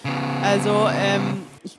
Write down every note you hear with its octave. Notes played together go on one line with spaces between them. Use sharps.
C#3 B3